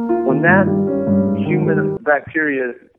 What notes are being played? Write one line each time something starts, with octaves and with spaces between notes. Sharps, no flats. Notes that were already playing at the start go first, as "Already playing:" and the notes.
Already playing: A#3
F4
D#3
G2
G3
C#4
G2
G#2
D#3
G3